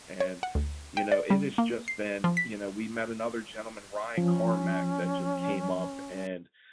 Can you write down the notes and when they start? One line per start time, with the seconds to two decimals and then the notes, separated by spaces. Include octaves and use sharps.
0.20 C#5
0.43 F#5
0.55 D2
0.97 G5
1.12 D5
1.30 G3
1.58 A#3
1.88 C7
2.24 F3
2.37 B6
4.18 F3 C#4